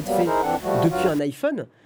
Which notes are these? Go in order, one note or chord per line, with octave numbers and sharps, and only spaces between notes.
F#3 G3 A#3 B3
D#4 E4 G#4 A#4 C5
F2 E3 C4 D4 A4 F#5
F3 G3 A3 F#4
G2 F#3 F4 F#4